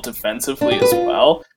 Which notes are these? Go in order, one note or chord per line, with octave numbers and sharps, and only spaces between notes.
D4
G4
B4
F4